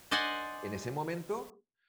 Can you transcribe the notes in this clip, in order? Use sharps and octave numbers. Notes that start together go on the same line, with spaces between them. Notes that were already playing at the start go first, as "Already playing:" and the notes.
C5 D5 D#5 F#5 G#5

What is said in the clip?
En ese momento,